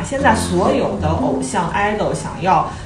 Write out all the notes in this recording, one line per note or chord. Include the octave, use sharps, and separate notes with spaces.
F2
G#3
F2
C4